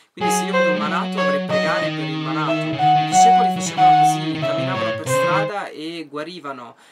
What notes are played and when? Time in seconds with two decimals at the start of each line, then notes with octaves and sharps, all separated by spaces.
0.21 F#3 G#4
0.54 C5
0.74 G#3
0.85 F#3
1.18 C#5
1.50 F#3 D#5
1.66 E3
1.82 D#3
2.48 E5
2.72 C#3
2.79 D#3 F#5
2.95 D#3
3.12 F#3 F#5
3.56 F#3
3.66 E3
3.77 D#3 F#5
4.35 D#3
4.42 C#3 E5
4.58 C3
4.74 A2 C#5
5.06 C3 C5
5.15 C#3
5.23 E3
5.31 D#3